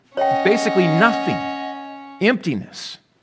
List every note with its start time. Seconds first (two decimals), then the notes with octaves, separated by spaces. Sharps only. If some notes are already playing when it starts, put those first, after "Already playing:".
0.17 C#4 C#5 D#5 F#5 G5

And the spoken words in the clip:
basically nothing emptiness,